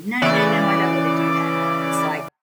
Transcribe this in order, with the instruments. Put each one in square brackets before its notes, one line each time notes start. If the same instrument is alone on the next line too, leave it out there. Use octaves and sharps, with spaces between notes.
[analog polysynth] C#3 E3 D5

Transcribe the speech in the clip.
no, no, no, I don't want to do that. It's like,